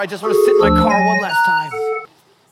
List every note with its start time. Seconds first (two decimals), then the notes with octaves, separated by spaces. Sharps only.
0.24 F#4 G#4 A4
0.61 D2 F3 D4 E6
0.90 F#3 G#5 A#6
1.29 A#5 F#6
1.72 A4 F#5